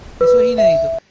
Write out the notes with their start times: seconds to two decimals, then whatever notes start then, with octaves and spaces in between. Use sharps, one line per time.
0.21 B4
0.58 E5